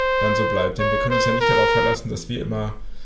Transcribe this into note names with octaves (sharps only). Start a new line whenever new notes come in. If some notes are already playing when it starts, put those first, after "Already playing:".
Already playing: C5
C#5
C5
A#4